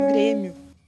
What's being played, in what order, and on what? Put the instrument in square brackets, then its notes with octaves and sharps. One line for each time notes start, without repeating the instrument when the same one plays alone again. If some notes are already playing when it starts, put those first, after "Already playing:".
Already playing: [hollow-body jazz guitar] C#4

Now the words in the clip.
Grêmio.